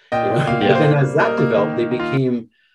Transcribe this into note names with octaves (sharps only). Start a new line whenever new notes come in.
A#2 D#5 G5
A#2
A#3 F5
A#2 G5
C5 F5
A#3
G3
A#3 A#4 D#5
A#3
D#3
D#3
D#3 D#4
F4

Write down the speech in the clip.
you know? Yeah. but then as that developed they became